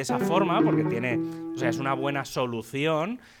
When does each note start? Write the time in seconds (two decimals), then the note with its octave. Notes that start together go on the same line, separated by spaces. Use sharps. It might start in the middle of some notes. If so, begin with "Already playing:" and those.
0.09 B3
0.21 G3
0.35 E3
0.46 E3
0.60 D#3
0.73 D#3
0.85 F#3
1.11 E3
1.61 E3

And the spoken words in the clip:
esa forma, porque tiene, o sea, es una buena solución,